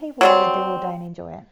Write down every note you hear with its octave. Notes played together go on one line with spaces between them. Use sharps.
F#3 G3 C4